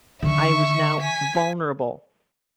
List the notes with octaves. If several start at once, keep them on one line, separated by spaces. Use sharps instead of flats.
D3 D#3 E5 C#6
G#5 B6